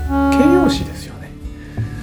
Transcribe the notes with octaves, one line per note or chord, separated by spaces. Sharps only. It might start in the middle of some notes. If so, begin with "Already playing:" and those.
C#4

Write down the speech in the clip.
形容詞ですよね。